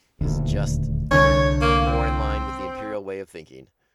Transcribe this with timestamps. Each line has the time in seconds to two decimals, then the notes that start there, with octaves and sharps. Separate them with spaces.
0.21 D#1 D2
1.11 C2 D3 C#5
1.62 A#3
1.87 C4